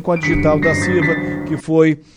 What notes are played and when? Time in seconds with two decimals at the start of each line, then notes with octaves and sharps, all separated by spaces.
0.16 D7
0.23 A1 G2 D3 F#3 B6 C#7
0.62 A1 G2 D3 F#3 A#6 C7
0.82 A6 B6
1.02 D3 F#3 A6 B6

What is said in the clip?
com a digital da Silva, que foi